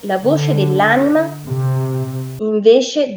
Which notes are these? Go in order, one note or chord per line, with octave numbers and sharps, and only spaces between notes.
D3
C3